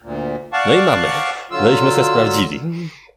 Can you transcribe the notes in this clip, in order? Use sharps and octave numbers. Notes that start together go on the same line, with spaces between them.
D2 A#2
D5 F5 F#5 A5 C#6
D3 F#3 F4 E6